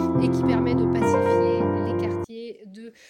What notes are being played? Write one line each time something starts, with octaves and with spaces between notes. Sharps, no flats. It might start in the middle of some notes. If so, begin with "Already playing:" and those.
Already playing: F2 E4
C3 F3
F2
C3 F3
G2 A#4
C5
F3 A#4
G2
F3